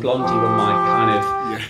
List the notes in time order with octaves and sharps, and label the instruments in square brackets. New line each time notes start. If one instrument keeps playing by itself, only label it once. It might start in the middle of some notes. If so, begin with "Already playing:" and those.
[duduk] F3 [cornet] G4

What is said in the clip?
Blondie were my kind of yeah.